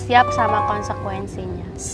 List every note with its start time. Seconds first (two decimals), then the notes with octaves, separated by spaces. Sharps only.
0.18 D5
0.28 D5
0.38 C#6
0.48 G#5
0.59 C5